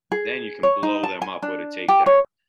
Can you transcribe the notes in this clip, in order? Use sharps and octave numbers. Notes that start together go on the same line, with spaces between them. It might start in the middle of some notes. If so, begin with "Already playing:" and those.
G#4
C#5
D#4
A5
G#5
D4
G4
C#5